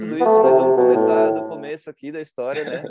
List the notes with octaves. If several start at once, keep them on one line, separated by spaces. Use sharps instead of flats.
B3
A3
C3
C3
B2
A2